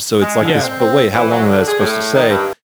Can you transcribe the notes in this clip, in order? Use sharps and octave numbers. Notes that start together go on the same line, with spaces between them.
G#3
D3
C4
C4
E3
F#3
D3
G#4
A2
D#3
G2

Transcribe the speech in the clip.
So it's like this. But wait, how long is that supposed to say?